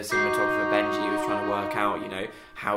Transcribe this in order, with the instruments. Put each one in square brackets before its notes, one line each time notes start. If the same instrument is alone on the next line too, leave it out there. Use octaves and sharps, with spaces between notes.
[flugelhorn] D#4 [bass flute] F#4 [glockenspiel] D6 G6 C7